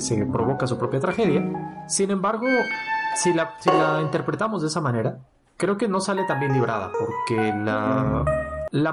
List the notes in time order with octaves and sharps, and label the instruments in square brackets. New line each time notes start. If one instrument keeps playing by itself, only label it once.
[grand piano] C2
G2
F#5
C5
A#3
G#4
D7
F#3
D#3
G#5
[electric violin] G6 C#7
A5
[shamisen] F#4 C#5
[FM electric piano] A#5
G#5
G#4
D#6
A#4
B5
F#5
C4
C3
D2
D#5